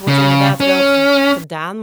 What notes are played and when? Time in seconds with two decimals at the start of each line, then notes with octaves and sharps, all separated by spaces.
0.08 C#3
0.60 C#4